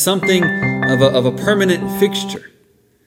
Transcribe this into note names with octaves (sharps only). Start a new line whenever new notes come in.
G3 C7
A6
C3 C7
A6
C3
G3
G3